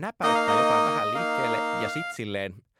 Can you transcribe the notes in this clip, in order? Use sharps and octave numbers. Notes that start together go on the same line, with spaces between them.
A#3 D#4 D#5
F5
D#5
A#3 D#4 F5